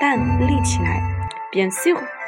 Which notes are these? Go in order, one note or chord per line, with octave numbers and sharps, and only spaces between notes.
C#2 F#2 C3 B3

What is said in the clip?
Bien sûr,